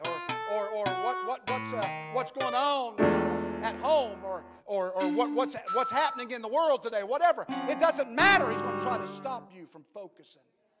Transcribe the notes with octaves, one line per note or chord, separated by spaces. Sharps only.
F4
A4
F#4
A2
D#3
D5
E2 F3 G#3 A3 D4
D4
E6
F3 C4 C#4 F#5
G#2 D3 G3 F#4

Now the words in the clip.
Or, or, or what, what, what's, uh, what's going on uh, at home? Or, or, or what, what's, what's happening in the world today? Whatever. It doesn't matter. He's going to try to stop you from focusing